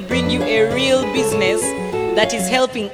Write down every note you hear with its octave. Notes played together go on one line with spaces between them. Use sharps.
F2 B4 D5
D4
G#3 C#5 F5
C#3
F2 B4 D5
D4
C#5
G#3 G#4 B4
C#3 A4 C#5
A2 A4 C#5
F4
C#4 G#4 B4
F#3
A2 F#4 A4
F4
C#4 C#5 F5
F#3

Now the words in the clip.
bring you a real business that is helping